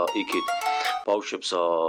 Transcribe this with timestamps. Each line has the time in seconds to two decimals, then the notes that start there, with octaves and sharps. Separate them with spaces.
0.07 A#5
0.32 C#6
0.48 F5
0.61 A4 F#5
0.85 F#5 G5 D#6